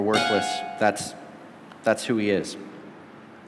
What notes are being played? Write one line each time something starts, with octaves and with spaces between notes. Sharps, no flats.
F5 F#5 G#5